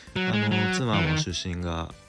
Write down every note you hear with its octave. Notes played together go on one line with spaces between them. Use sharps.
F#3
G#3
F#3
E3
D#3